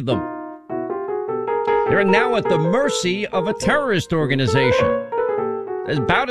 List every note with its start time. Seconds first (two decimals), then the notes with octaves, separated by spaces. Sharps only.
0.11 B2 D#4 F4
0.70 B2 E4 F#4
0.90 F4 G4
1.08 F#4 G#4
1.28 B2 G4 A4
1.47 G#4 A#4
1.67 G#4 A#4
1.86 B2 G4 A4
2.08 A#4
2.16 G4 A4
2.45 B2 G#4 A#4
2.64 A#4 C5
2.84 A4 B4
3.04 B2
3.33 G#4 A#4
3.62 B2 A#4 C5
4.21 B2
4.47 A4
4.55 A#4
4.63 B4
4.71 C5
4.79 A#2 B4 C#5
5.12 A#4
5.18 A4 B4
5.29 G#4
5.37 A#2 G4 A4
5.67 F#4 G#4
5.84 A#4
5.96 B2 G4 A4
6.09 A#4